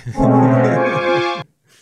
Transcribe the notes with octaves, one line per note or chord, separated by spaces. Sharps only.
B2 G#3 A3 C4 C#4
F4 C5 G#5 C#6 D6